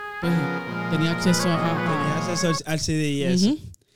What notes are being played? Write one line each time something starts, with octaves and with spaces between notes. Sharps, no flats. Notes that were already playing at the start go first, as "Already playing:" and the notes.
Already playing: G#4
C#3 F3 B3 A#4
A#2 F3 G#3
A#2 F3 G#3 A#4
B4
C#5
A#2 F3 G#3 D#5
C#5
B4
C#5
A#2 F3 G#3